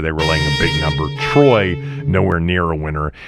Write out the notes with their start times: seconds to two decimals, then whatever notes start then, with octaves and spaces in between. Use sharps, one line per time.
0.19 D3 A#4
0.29 C#3
0.35 C3
0.52 C#3
1.17 A4
1.67 C#3
1.84 C#3
2.00 D3